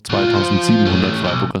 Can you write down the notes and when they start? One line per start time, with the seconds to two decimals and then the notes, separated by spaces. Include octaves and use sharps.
0.10 A2 F4
0.34 F4 C5
0.86 A3 C#4
1.24 B1 G#2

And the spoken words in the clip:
2700 Freiburger